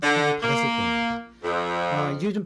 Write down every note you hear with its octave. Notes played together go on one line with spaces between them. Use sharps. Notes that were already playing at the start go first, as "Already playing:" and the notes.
D3
A#3
F2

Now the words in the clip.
상을 받았을 경우입니다. 어, 이게 좀